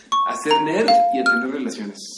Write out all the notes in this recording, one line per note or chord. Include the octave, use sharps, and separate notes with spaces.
C#6
A#5
F5
F6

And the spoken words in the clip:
a ser nerd y a tener relaciones